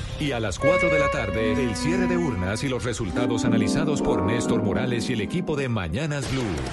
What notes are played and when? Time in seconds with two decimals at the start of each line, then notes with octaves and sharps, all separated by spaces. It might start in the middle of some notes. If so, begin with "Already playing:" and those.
0.63 C#5
1.30 B3
3.13 C4 D4 G4
3.45 F3 G3 A3 C4 D4
3.99 C#4 D#4 F#4 A4 A#4
4.45 E3 F#3 G#3 B3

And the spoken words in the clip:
Y a las 4 de la tarde, el cierre de urnas y los resultados analizados por Néstor Morales y el equipo de Mañanas Blue.